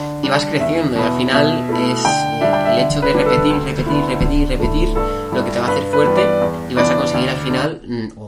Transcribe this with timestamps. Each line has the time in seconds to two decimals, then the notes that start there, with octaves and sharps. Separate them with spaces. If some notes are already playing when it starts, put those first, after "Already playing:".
Already playing: D3
0.23 G3 D4
0.60 E2 E5
0.96 B2 B3 E4
1.33 B2 E5
1.69 A3 E4
2.05 D3 G5
2.41 G3 D4 E5
2.53 G5
2.65 E5
2.78 D3 E5
3.02 B4
3.14 G3 B3 D4
3.26 A4
3.50 D2
3.86 D3 B3 E4
4.23 D3
4.60 A3 E4
4.95 G2 A4
5.32 G3 E4
5.68 G2 B4
5.93 B4
6.04 E3 G3 B3
6.17 D5
6.41 E2
6.77 E3 B3 D4 D5
7.14 D2
7.50 D3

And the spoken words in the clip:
y vas creciendo. Y al final es eh, el hecho de repetir y repetir y repetir repetir lo que te va a hacer fuerte y vas a conseguir al final mm, o